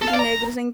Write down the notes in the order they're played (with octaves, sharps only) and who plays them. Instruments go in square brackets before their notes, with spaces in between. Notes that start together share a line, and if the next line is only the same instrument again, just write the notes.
[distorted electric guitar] A4
F5
D5
A#5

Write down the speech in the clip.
de negros em